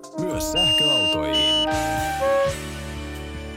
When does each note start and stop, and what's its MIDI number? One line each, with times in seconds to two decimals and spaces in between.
0.15 2.08 63
0.56 1.13 101
1.33 1.64 102
1.66 2.42 79
2.21 2.49 73